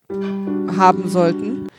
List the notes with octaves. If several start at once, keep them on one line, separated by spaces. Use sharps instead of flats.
G3
D4 F#4
G3
D4 F#4